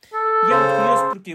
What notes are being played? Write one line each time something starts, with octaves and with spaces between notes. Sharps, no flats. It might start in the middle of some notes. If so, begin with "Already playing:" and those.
A4
C#3 C5